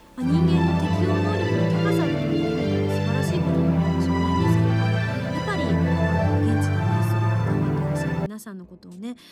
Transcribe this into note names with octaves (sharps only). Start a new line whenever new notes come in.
F2 E3 G3 G5
A5
G2 F3 A3 B5
A5
A2 E3 G3 B5
F5
E2 D3 A3 D5
F5
G2 D3 G3 G5
A5
F2 C3 E3 G3
F2 C3 G3 B5
B5
A2 E3 A3 A5
G5
E2 C3 G3 A5
B5
F2 C3 E3 A3
A5
G2 D3 A3 G5
G5
A2 F3 A3 A5
E2 D3 G3
E2 C3 G3 A5